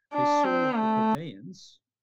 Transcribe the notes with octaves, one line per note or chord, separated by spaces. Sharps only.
D4
C4
A3